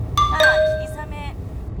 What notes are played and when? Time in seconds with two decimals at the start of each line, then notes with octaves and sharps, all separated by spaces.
0.18 D6
0.40 D#5 G6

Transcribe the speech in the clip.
まあ、霧雨